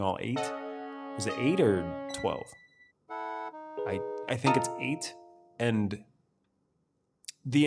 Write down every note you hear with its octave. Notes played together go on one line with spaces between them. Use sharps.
C#4 A4 D#5 F#5
D#5
B6
E4 A4 F#5
D#4
G#4 B4
F4 A4 D#5 A#5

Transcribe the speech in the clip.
all eight. Was it eight or 12? I, I think it's eight. And the